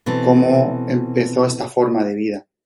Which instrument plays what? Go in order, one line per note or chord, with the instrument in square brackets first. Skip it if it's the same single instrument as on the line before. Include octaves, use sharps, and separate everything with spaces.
[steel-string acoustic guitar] B2 E3 C4 A4